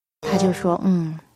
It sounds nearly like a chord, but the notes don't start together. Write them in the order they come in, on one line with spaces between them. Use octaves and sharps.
D#3 G#2 G3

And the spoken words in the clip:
他就说：“嗯，